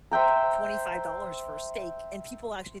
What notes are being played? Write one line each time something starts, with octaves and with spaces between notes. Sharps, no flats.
C5 E5 G5 A#5